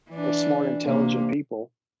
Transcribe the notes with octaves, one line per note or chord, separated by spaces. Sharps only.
E3 D4
C3 A#3